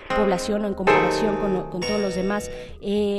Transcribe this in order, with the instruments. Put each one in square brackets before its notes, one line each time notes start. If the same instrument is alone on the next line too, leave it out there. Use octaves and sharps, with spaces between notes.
[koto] G#3 [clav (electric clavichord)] C4
[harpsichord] D#2 [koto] D#3 F#3 A3 [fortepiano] G#4 [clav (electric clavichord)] A4 C5
[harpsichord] B2 A#5 C#6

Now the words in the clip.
población o en comparación con, con todos los demás.